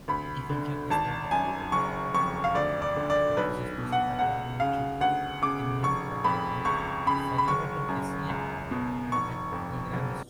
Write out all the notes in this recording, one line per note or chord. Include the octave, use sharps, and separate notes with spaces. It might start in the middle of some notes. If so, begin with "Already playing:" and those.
D2 B5
D3
G#1 A5
F#2 G#5
F#1 C#6
F2 C#6
F5
D2 D5
D5
D3
D5
B1 B4
B2
F#5
C#2 F#5
C#3 F5
D2 F#5
C#3 D6
F1 C#6
F2 B5
C#2 C#6
C#3 B5
B5
F#1 C#6
F#2
C#2
B2
F1 C#6
F2
F#1